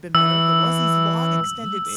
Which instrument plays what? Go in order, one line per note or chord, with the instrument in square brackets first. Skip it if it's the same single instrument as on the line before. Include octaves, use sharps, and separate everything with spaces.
[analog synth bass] E3 [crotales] E6